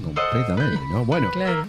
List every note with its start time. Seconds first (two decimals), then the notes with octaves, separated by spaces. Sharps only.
0.16 A4 C5 D#5 F#5
0.57 B4 G6
0.76 B5
1.12 B4
1.45 A#3 E5